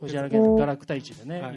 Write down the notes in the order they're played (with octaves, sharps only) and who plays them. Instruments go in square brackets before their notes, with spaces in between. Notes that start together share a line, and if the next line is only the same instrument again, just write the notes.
[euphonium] A3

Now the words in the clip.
藤原健生ガラクタ市でね、はい。